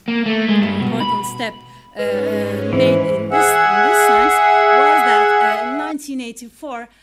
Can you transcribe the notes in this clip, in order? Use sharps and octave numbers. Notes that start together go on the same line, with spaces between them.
A#3
A3
G#3
G2
B2
B5
G#2 G#3 C#4 B4
E3 C5
G#4 E5 F#5